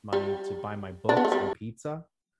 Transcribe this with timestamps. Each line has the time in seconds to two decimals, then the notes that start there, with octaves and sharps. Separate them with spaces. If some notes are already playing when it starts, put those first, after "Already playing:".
0.13 G3
1.09 D4
1.17 B3
1.25 A3
1.32 G3